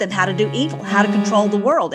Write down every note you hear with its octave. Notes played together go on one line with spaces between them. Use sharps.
C#3
G3 G#3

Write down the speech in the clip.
them how to do evil, how to control the world.